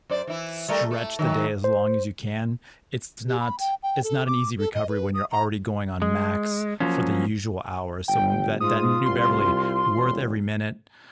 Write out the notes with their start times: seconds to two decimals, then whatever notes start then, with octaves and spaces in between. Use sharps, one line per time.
0.10 F#2 C5 D5
0.27 E3 E4
0.68 G3 A3 A#4
0.91 A3
1.19 D#3 F#3
1.64 C5
3.28 G4
3.40 B5
3.59 G5
3.83 G5
4.04 A4
4.27 D6
4.58 A4
4.75 D#5
4.89 B4
5.14 D#6
5.32 A#5
6.02 G#3
6.80 F3 F#3 A#3 C#4
8.08 G1 G5
8.61 G#2 F4 D#6
9.06 C2 C6
9.94 E1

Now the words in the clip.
stretch the day as long as you can, it's not it's not an easy recovery when you're already going on max for the usual hours. So when that that New Beverly worth every minute